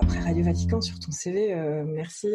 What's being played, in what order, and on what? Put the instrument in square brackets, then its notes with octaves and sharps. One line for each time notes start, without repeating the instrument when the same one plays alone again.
[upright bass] F2